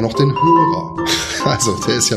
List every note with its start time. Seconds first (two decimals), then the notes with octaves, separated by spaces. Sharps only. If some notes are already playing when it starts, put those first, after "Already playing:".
0.15 G4 C6
0.36 B5
0.47 B5
0.56 E4 C6
0.98 E4 D6
1.40 D4 C6
1.62 C6
1.82 D4 D6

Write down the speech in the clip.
noch den Hörer. Also der ist ja